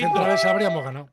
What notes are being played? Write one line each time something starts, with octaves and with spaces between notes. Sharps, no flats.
G#5
G4
E5